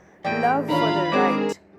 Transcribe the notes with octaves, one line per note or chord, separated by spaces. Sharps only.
E2 A2 D5 G5
D#3 D4 F4 C#5 F5 A#5 B5
G#3 C4 G#4 A#4 D6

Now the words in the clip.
love for the right,